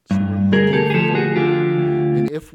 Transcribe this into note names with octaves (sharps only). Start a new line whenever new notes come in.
G2
D2 G#4 A#4
G4 A4
G#4
F3 G4 A4
F#4 G#4
D3 F4 G4
D2